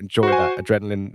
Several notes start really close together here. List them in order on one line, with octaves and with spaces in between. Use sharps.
F#4 C5 G#5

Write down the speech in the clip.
enjoy that adrenaline,